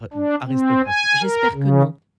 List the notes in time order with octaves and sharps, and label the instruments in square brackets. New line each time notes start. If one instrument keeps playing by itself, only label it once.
[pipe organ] D4
C4
G#5
A#4
C#3